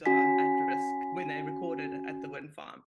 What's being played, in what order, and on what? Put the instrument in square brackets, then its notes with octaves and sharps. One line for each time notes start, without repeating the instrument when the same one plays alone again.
[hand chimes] C#4 F#4 G#5 B6